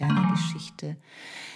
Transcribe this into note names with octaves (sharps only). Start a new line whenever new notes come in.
D3
A3
F#3
E3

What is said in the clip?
deiner Geschichte,